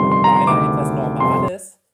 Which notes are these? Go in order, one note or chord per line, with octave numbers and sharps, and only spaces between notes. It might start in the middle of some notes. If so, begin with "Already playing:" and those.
Already playing: G1 F2 C3 D#3 G3 C6
C6
A#5
C6
D2 C3 D#3 D6
G1 F2 C3 C6